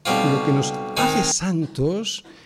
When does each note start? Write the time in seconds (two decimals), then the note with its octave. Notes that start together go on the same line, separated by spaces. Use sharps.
0.06 B1 B2 G3 C4 F4
0.97 D#3 G#3 C4 D#4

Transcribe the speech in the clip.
lo que nos hace santos